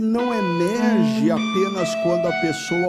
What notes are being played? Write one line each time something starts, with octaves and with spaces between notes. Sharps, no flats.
B4
A3
D6
E5
F#5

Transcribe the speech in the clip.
não emerge apenas quando a pessoa